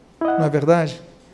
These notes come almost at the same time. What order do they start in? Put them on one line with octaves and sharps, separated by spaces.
E4 D#5 F#5